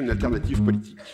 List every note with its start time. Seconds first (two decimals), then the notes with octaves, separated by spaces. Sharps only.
0.11 G2
0.22 E2
0.32 D#3
0.43 F#2
0.54 G#2